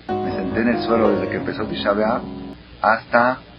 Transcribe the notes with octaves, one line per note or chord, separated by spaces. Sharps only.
G#2 F#4
G#1
G#1
D#3 F4
F#4
G#2
C5
A#4 C#5
G#1
C#3
C#2
C#2
F#3
C#3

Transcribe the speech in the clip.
Me senté en el suelo desde que empezó Tisha hasta